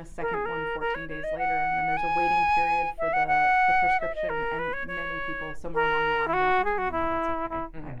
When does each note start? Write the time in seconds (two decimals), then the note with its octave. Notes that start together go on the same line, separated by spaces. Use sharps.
0.21 A#4
0.34 G#4
0.45 A#4
0.80 A#4
0.95 C#5
1.09 C#5
1.24 D#5
1.38 F#5
1.97 G#5
2.99 E5
3.13 F#5
3.27 F#5
4.00 E5
4.15 D#5
4.29 A#4
4.59 B4
4.73 C#5
4.88 C#5
5.75 A#4
6.28 E4
6.33 F#4
6.64 G#4
6.78 F#4
6.92 E4
7.50 E4